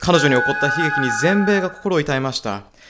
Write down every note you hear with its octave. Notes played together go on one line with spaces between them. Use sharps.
G#5 D#6 F#6 G#6